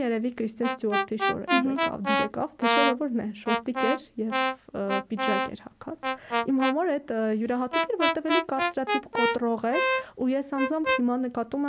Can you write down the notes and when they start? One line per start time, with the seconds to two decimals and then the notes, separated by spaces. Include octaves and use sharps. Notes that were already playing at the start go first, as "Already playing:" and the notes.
0.63 C4
0.92 G4
1.21 G4
1.49 F4
1.77 E4
2.06 C#4
2.63 A#3
3.47 A#3
3.76 C4
4.32 C4
4.89 C4
5.18 C4
6.03 C4
6.31 A#3
6.60 C4
7.73 E4
8.01 E4
8.29 E4
8.58 F4
8.87 G#4
9.15 A#4
9.72 C5
10.57 C5
10.86 C5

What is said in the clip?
երևի Կրիստիան Ստյուարտի շորը եկավ, դուր եկավ, թե շորը որն է, շորտիկ էր եւ պիջակ էր հագած։ Իմ համար այդ յուրահատուկ էր, որտեղ էլի կարծրատիպ կոտրող էր, ու ես անձամբ հիմա նկատում